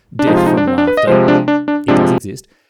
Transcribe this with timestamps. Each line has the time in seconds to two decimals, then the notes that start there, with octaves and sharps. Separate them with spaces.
0.19 D4
0.27 C3 F3 G#3 D#4
0.37 F4
0.46 D#4
0.57 D4
0.67 C4
0.78 D4
0.87 B4
0.97 D#5
1.07 C3 F3 G#3 C5
1.28 D4
1.48 D4
1.68 D4
1.88 C3 F3 G#3 D4